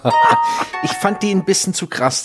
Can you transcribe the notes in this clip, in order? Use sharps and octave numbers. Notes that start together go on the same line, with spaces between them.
D#5 A#5
F#4 A5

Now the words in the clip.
ich fand die ein bisschen zu krass.